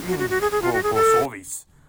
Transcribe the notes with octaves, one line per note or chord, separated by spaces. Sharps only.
F#4
F#4
F#4
G#4
G#4
F4
F#4
G#4
A4